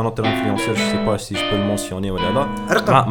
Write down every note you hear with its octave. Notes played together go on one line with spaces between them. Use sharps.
C4 F4 F#4 E5 F5 G5
E4 A#4 C#5
G3 G#3 A4 B4 E5
D4 F4 D5 D#5
G#2 A#3 B4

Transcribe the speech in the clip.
نوتر انفلونسور جو سي با سي جو بو المونسيوني ولا لا مع, رقم